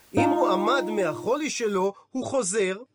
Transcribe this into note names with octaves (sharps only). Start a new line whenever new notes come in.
D#4 F4